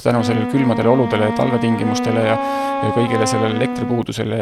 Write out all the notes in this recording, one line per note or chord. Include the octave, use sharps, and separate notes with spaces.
B3
A#3
B3
C#4
C4
B3